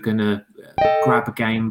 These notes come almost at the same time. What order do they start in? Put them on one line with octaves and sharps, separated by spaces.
G5 D#5 A4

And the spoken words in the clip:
going to uh, grab a game